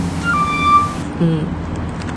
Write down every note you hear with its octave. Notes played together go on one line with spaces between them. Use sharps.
F6
D6
D6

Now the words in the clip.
うん。